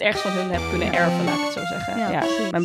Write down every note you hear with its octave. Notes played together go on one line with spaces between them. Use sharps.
G4 D#5
E2 D6
F3 C4
D4 C#6 C#7
F5
E4 C#5